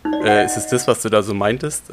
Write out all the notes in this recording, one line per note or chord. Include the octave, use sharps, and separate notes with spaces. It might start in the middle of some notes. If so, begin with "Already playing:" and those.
D#4
D5
F#4
F#5
D#5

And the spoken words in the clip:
Äh, ist es das, was du da so meintest?